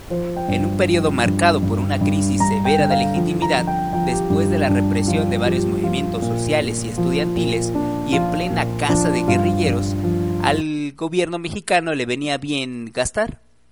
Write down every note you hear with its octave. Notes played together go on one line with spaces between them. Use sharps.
F3 C5
G5
G2
F3
G2
G2
G2
G2 A#5
G5
D3
F5
F3
A#5
F3
G5
F3 G5
G4
G2 G4
G2 D4
F3 F4
F3 G4
F3 F4
A#2
A#2
F3
A#2
A#2 D4
F3 F4
A#2
F3 D4
G2 F4
G2
F3